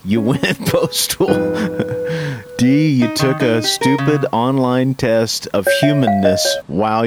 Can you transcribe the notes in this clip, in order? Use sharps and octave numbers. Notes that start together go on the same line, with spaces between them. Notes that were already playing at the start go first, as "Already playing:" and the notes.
C#4
G#4 B4
F2 G#2 G3 B4
D#4
D#3
D#4
G4
A#4
C#3
C#5
E5
F5
D#5
C#5